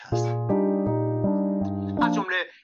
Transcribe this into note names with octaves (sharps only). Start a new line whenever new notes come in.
A#2 F4 G#4
G3 D4 D#4 G4
A#2 D#4 G4
G3 D4
G2
F3 A#3 D4